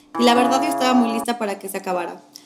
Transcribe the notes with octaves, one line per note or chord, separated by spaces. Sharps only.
E3
C#3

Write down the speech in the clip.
Y la verdad yo estaba muy lista para que se acabara.